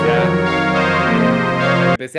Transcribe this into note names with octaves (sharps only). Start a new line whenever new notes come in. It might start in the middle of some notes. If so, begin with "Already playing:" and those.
Already playing: F2 D#3 F#3 A#4 C#5
C#5 F5
C5 D#5
C3 F3 A#3
C#5 F5